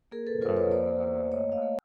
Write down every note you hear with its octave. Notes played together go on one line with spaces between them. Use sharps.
A#3 G#4 A#4
A4 B4
F4 A#4 C5
B4 C#5
A#3 C5 D5
A#3
A3 C#5 D#5
D#5 F5
A3